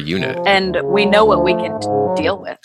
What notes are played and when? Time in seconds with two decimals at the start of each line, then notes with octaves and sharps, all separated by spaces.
0.15 C3
0.31 F3
0.45 D2
0.59 D2
0.74 C#3
0.88 F#3
1.02 D2
1.17 D2
1.31 F3
1.45 A3
1.60 G#2
1.75 G#2
1.89 C#3
2.04 F#3
2.18 F#2